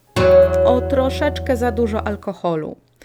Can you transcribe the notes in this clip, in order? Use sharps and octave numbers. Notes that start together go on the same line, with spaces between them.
E2 F#3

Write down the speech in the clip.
o troszeczkę za dużo alkoholu.